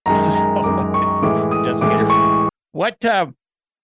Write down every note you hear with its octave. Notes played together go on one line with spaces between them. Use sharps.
F#2 D#3 G#3 A#5
A#5
F#2 D#3 G#3 D6
C#6
A2 E3 G#3 D6
D#6
A2 E3 G#3 D6
C#6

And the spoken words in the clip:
so it, it doesn't get You're- what um